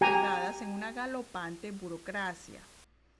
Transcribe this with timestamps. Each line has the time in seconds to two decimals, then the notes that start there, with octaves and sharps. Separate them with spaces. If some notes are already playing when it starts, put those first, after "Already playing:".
0.01 G4 G#5 A#5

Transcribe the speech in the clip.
privadas en una galopante burocracia.